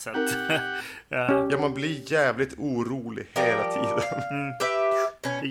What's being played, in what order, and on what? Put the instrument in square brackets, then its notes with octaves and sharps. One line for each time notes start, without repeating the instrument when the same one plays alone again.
[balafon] C4 D#4 A#4 [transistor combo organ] G4 F#5
[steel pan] C#4 G4
[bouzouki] F3 G3 G4 A#4
F5
G4 B4 E5
B2 C#4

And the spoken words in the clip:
sätt. Ja, man blir jävligt orolig hela tiden. Det är